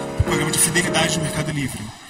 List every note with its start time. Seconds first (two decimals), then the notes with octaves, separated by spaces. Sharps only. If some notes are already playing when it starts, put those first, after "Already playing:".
Already playing: C#2 C#3 F3 A#3
0.26 C2 A#2 F3 A#3
0.83 F#2 F3 A3 D#4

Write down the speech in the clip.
no programa de fidelidade do Mercado Livre.